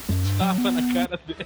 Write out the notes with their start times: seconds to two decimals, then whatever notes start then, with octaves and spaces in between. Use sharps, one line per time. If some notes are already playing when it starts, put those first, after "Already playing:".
0.09 F#2
0.25 G2
0.41 F#3
0.58 B3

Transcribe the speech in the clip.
Tapa na cara dele.